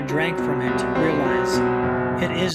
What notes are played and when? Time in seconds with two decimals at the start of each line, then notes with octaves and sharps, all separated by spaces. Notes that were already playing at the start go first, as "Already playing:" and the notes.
Already playing: C2 C4
0.09 F#3
0.38 B2
0.67 C2
0.95 C4
1.25 F#3
1.53 B2
1.83 F#1
2.11 F#1